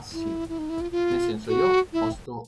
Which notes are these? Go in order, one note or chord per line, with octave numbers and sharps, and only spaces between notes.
E4
E4
D#4
E4
F4
F4
F#4
E4